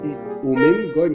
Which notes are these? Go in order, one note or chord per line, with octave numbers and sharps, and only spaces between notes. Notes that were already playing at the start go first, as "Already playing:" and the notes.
Already playing: C2 A#2 G3 A#3
G#4
A#4